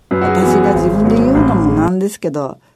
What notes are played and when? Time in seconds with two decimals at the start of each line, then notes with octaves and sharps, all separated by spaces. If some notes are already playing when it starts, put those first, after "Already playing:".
0.11 F#2 B4
0.21 F#4
0.26 G#4
0.42 E3 B3 F#4
0.57 G#4
0.73 G#1
1.04 G#2 F#3 B3
1.35 A1
1.68 G#3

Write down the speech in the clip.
私が自分で言うのもなんですけど、